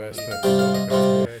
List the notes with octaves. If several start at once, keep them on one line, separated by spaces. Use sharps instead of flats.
D#5
F5
C3 G3 C4 F4 G5
F5
D#5
C3 G3 C4 F4